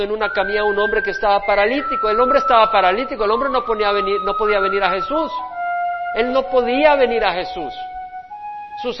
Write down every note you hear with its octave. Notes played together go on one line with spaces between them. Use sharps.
F6
F#6
G6
C7
B6
A#6
E6
D6
C6
C#6
D6
D#6
F6
E6
F6
E6
E6
E6
B5
B5
F#5
F5
F#5
F#5
G#5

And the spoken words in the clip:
en una camilla a un hombre que estaba paralítico. El hombre estaba paralítico, el hombre no, venir, no podía venir a Jesús. Él no podía venir a Jesús. Sus